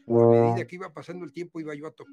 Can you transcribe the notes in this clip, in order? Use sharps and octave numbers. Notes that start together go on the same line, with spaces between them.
A#2